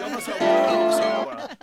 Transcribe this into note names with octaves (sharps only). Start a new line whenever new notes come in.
C#5
G3 A3 D4 F4
A3 F4
G3 C#5 C6